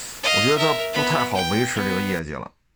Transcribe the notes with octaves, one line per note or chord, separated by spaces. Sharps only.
D#5 F5
A#4 E5
B3 B5
G5
B3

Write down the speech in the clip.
我觉得他不太好维持这个业绩了